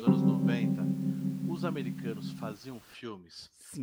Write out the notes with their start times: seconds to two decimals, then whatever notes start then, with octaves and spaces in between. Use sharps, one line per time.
0.07 D3 F#3 G3 C4